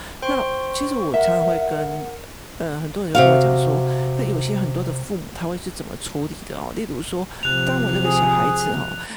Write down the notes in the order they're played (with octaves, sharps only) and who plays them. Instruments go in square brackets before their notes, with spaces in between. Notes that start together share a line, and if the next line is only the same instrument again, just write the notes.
[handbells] C5 G5 C6 [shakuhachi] C#6
[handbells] A#4 [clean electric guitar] E5 [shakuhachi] F#5
[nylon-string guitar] C3 F#4 F5
[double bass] C3 F3 [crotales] F#6 F7
[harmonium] G#4